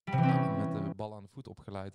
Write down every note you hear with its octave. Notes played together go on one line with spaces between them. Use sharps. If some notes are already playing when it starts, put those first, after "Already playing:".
G3
C3
E3
C4
C#4